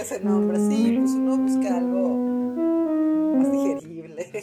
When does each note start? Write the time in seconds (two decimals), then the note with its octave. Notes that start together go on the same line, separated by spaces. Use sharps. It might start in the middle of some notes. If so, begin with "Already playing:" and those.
0.22 G#3
0.52 G#3
0.75 A3
0.81 A#3
0.96 C4
1.68 B3
2.56 E4
2.86 D#4
3.34 C4
3.43 C#4